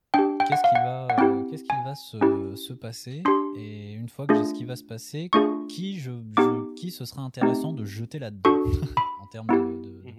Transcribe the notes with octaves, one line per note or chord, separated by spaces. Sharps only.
D4 G4 G5
G5
F#5
F5
F#5
F#5
C4 E4 G4 G5
G#5
C#4 E4 G4
D4 G4 C6
A3 D4 F4 G#4
A3 D4 F4 G#4 C#6
B3 D#4 G4 D6
A3 C4 D#4 G4
D4 F#4 A4 C#6
B5
B3 E4 G4